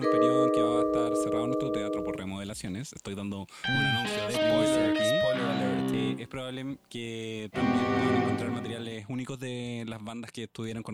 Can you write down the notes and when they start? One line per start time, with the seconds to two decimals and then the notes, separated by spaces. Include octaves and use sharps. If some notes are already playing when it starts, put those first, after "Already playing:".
0.01 D#4 G#4 A#4 B4 D#5 D6
3.65 G5
4.06 G#3
4.35 D#4
4.96 D#5
5.34 C2
7.54 E2 G#2 B2 C4 F#4 G4